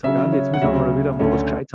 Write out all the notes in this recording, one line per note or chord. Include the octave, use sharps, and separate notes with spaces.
C#3 F#3 C#4 E5
C#5
F#5
D2 C#3 F#3 E5
D2 D3 A3 C#4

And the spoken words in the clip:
sagt, Andi, jetzt müssen wir mal wieder mal was Gescheites